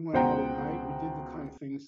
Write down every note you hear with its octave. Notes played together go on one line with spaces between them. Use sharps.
C#2 B2 C5 F#5 G5 A#5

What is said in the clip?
went out at night. We did the kind of things